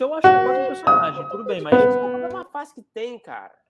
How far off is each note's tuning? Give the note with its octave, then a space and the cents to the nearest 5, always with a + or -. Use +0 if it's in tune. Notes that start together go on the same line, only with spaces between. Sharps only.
F#4 +20
D#6 +35
B3 +10